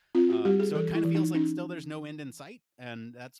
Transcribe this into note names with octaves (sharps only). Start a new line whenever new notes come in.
C4 F4
F#4
G3 G4
G#4
E3 A4
E4
E3
D#4
C#4 D#4